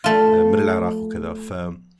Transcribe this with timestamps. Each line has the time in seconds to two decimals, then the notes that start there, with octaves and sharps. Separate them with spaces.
0.04 A3 F4